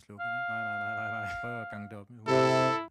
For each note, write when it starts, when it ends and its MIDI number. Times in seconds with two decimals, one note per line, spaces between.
0.20 2.00 77
2.28 2.67 48
2.28 2.83 64
2.28 2.76 69